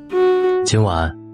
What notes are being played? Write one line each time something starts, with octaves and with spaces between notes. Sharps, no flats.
F#4